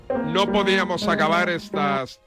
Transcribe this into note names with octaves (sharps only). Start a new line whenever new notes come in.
C4
A#3
G3
G#3
G3
G3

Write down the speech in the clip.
no podíamos acabar estas